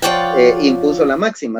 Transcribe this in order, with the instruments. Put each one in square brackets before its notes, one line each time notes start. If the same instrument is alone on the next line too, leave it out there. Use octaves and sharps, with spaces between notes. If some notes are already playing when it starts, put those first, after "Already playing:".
[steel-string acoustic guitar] F3 F4 C#5 D5 F#5 G5